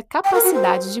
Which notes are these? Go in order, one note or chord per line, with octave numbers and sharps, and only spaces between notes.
G5
A#4
F#4
C5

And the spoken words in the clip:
capacidade de